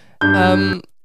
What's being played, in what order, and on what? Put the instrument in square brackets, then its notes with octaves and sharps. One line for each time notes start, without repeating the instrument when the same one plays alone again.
[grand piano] G2 G6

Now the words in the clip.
Ähm,